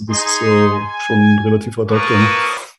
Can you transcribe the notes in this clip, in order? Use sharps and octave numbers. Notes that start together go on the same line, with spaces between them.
D#4 G#4 C6
G#5
A#3 A#4 B4 A5 C#6 D#6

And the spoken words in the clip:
das ist ja schon relativ ad acta. Ne?